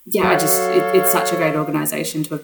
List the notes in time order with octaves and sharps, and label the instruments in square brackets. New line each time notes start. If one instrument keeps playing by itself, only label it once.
[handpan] F#3 F#4 [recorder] A4 [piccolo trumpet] C#5 [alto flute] F5